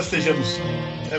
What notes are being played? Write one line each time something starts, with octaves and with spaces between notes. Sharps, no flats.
F3
D#2 A#2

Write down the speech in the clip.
estejamos é